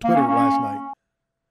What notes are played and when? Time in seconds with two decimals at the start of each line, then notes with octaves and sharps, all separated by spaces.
0.04 A#3
0.15 C#4
0.27 C#4